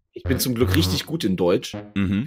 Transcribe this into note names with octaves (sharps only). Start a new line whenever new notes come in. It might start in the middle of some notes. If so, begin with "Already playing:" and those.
F2
F#2
G#2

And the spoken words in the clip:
ich bin zum Glück richtig gut in Deutsch. Mhm.